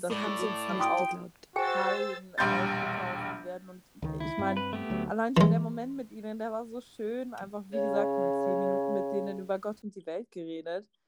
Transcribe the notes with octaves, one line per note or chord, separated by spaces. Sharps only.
A2 D5
E4 F#4 G5 D#6
F#4 G#4 C5 G5 G#5 E6 A6
E1 A#1 G3 C6 G6 A6
C#2 D#3
E4
G2 C4
B4
A3 B3 G4
D2 F#3
E3 G#3
C#3 C#5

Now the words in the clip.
Sie haben es uns nicht auch geglaubt. Hallen ausverkaufen werden. Und ich meine, allein schon der Moment mit ihnen, der war so schön. Einfach, wie gesagt, wir haben zehn Minuten mit denen über Gott und die Welt geredet.